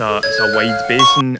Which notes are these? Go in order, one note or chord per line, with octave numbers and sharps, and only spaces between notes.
A4
C#5 G#6
C#5 F#6
F5 F6
F5
F#5
F#5 C#6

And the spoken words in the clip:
a it's a wide basin,